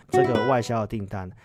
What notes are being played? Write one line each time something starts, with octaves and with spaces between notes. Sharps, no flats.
F#4
E4
B4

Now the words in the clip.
这个外销的订单，